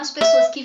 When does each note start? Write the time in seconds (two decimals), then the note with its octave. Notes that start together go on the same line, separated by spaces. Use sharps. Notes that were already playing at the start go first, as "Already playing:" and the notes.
0.21 E5